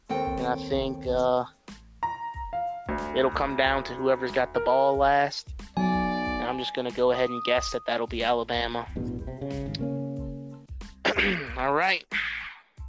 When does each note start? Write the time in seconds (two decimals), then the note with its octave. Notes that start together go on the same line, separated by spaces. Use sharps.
0.09 D#2 C4 A4 G5
2.03 A#5
2.53 F5
2.89 D2
4.55 A#4
5.77 B1 F#3 D5 G#5
7.14 D#6
8.96 A1 E2 G2 B2
9.27 C3
9.41 C#3
9.66 G#1
9.79 C#3 A#3 C#4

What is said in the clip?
And I think uh, it'll come down to whoever's got the ball last. And I'm just going to go ahead and guess that that'll be Alabama. All right.